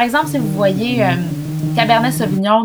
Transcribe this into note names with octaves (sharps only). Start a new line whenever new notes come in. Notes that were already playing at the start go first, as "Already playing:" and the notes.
D3
D#3
D3
C#3
C3
C#3
D#3
D3
D#3
D#3
D3
D#3
E3
D3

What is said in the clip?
exemple, si vous voyez euh, Cabernet Sauvignon